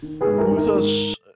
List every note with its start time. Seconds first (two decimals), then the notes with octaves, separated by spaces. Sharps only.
0.02 D#3
0.21 G#4 B4
0.27 G#2
0.38 A#4
0.51 D#3
0.57 A#4
0.75 G#2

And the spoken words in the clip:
Uthers